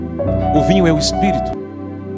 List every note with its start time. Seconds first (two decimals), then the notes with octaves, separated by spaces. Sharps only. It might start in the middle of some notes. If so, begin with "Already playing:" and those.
Already playing: E2 E3 B3 E4
0.19 C#5
0.27 B1 B2 F#3 E5
0.42 F#5
0.56 E5
0.69 E5
1.13 F#5
1.26 E5